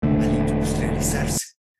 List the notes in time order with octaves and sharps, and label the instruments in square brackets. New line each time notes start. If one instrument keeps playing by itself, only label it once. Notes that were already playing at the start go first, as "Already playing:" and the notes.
[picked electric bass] E1 F2 D3 A3